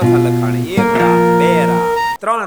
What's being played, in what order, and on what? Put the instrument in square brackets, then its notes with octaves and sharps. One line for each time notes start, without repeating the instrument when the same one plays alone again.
[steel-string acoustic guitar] B2 F4
[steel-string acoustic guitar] A#3 [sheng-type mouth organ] A#4
[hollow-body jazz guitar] A#2 F3
[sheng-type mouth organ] A#5